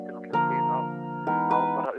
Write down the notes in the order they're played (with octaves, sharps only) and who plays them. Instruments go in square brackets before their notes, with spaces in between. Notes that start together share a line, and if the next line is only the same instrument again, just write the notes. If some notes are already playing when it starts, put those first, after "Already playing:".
Already playing: [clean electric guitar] F#3 A#3 D4 F#4
[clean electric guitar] D3 F3 A#3 [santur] A#4
[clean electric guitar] E3 G#3 B3 D#4 [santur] A#4
[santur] B4